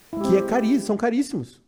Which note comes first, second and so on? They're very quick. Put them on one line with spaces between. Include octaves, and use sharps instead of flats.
E4 G#3 G4 C4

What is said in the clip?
que é cari são caríssimos.